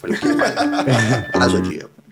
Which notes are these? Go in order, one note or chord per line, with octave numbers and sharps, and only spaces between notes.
D4
G#6
D4
A6
F#2